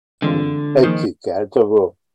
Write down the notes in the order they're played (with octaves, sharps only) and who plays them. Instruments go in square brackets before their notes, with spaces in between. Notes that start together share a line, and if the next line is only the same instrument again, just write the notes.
[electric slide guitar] D3 [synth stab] E3 G#3 C4 F4
[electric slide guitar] D#3 [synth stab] F3 A#3 D#4 G#4 C5